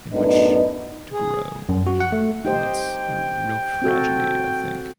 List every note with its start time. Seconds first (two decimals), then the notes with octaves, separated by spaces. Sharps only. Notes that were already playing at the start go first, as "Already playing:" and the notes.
0.13 F#2 A2 B3 D4 D#4 D#5
1.12 G#4
1.69 F#2
1.87 F#4
2.00 F#5
2.12 A3
2.45 D#4 G4 C5 G5
3.82 C4 F#4 A4